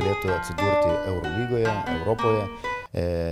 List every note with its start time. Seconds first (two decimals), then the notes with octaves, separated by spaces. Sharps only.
0.01 G#4
0.28 F3
0.58 D4
0.89 B4
1.24 F#4
1.65 F3
1.86 B3
2.18 A#3
2.64 B4